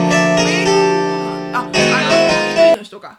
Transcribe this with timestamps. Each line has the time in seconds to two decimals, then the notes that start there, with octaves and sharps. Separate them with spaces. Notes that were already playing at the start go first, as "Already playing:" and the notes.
Already playing: D2 D3 F3 A#3 D4
0.11 D5 E5
0.37 G#4 A#4
0.66 G4 A4
1.74 G#2 D#3 G#3 B3 F#4 G#4
2.10 E4 F#4
2.29 D#4 F4
2.56 E4